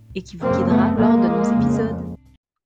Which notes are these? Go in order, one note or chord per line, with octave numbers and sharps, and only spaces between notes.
F#2 C#3 A#3 C4
A3 B3
G#3 A#3
F2 C#3